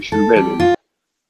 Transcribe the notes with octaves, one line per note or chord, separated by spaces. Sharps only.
A4
G3 G4
F4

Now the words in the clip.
Cilvedeli